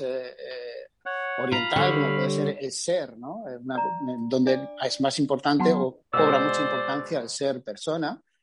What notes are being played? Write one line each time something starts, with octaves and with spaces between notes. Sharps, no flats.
C#5 F#5
F4 F5 A#5 B5
D3 G3 C#5
D5 A#5
D4 D5
F#3 B3 F#5 A5 B5 C6
B2 G#3 C5 D5 E6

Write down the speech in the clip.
eh, eh, oriental, como puede ser el ser, ¿no? Una- donde es más importante o cobra mucha importancia el ser persona,